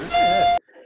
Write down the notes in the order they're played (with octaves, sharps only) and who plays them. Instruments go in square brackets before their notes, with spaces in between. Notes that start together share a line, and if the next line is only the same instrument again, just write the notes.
[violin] F5